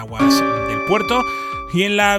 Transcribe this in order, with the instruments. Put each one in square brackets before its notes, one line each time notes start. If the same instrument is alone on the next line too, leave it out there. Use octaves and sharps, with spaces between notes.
[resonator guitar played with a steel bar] C#4 G4 D5 [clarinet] D6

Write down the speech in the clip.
Aguas del Puerto y en la